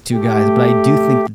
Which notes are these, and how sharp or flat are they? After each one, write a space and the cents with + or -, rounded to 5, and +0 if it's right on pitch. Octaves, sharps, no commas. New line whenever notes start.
A3 -5 G4 +0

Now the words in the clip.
two guys. But I do think that